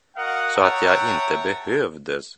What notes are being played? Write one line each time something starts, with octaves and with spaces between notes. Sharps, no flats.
F#4 A#4 D#5 F5 F#5
C#5 E5 F#5 G5 A5 A#5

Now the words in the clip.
så att jag inte behövdes